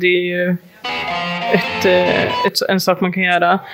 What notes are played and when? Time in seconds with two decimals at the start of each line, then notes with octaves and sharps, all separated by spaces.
0.85 B3 G#4
1.08 C5 F5
1.42 A#4 F5
1.64 C4 A4
2.06 E4 F#4
2.30 B4